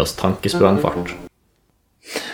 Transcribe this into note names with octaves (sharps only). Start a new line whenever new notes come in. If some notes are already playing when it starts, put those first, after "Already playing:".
F3
D3
F2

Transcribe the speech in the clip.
oss tankesprangfart.